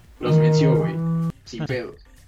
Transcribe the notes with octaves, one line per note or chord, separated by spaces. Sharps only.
D#3
E3